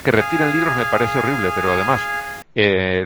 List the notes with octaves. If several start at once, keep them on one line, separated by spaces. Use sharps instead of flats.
G#4 F5 G#5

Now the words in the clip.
que retiran libros me parece horrible, pero además eh,